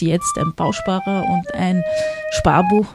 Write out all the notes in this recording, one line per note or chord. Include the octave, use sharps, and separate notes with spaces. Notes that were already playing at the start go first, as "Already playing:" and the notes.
D6
B5
E5
G5
D5
D#5
G#5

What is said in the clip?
jetzt einen Bausparer und ein Sparbuch,